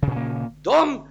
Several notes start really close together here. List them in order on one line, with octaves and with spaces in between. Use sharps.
C#3 A#2 C#4 A#3